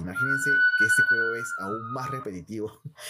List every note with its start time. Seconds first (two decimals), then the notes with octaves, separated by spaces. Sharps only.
0.15 F6
0.25 F#6
1.20 F6
1.33 F6
1.44 F6
1.56 E6
1.68 D#6
1.83 D#6
1.99 D#6